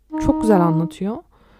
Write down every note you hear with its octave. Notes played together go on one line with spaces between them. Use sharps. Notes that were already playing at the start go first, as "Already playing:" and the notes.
D#4